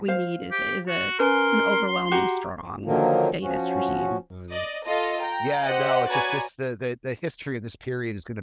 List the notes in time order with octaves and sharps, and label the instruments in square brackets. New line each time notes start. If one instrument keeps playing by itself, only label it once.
[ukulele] C5 F5
[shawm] G4
F#4
[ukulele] C#4 B4 G#5 [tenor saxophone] A#4 [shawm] C6
[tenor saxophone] F#4 [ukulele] G4 A#5
[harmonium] D3 D#3 F3 F#3 A#3
F3 C#4 F#4
[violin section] D5 D#5
F4 A4 D#5
G5 A#5
G4 C5 D#5 F#5
F#4 B4 C#5 D5 G#5 A#5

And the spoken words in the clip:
we need is is a an overwhelming strong statist regime. Right. Yeah, no, it's just this the, the the history of this period is going to